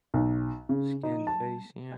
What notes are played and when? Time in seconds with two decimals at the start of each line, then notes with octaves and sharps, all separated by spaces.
0.14 B1
0.69 C#3
1.03 D#4
1.27 A5